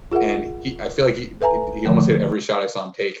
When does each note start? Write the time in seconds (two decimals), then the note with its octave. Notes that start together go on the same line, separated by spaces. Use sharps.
0.12 F4 G#4 A#4 E5 F#5
1.41 A4 B4 E5 G#5 A#5
1.85 D3 D#3 F3 A3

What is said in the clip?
And he, I feel like he, he almost hit every shot I saw him take.